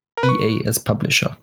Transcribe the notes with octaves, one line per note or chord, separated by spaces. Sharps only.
A#4
B4
C#6